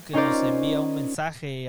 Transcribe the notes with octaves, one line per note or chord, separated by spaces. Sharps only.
C#4 D#4 F4 A#4 C5 D5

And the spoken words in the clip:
que nos envía un mensaje